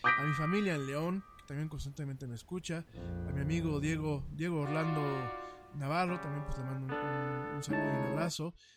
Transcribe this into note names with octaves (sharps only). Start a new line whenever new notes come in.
D6 D#6 G6 A#6 B6 D7
A#1 F2
D#4 F4 F#4 D5
C#3 G3
B3 D4 A4
D2 G#3 D#4 E4 C#5 A5